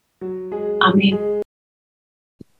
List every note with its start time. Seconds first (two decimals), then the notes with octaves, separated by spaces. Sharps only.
0.21 F#3 F#4
0.51 G#3 G#4
1.12 G#3 G#4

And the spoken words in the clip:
Αμήν.